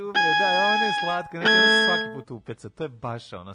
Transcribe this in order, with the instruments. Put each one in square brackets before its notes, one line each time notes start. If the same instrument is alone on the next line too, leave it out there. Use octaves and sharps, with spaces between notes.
[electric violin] G#5 G#6
A3 G#6